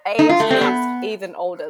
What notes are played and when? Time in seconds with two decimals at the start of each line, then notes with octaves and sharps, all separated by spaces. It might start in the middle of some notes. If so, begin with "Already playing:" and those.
0.19 D#4
0.29 F4
0.40 A3
0.51 C4
0.61 B3